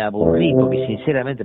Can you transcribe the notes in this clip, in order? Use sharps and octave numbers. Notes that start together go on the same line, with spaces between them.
E2
C3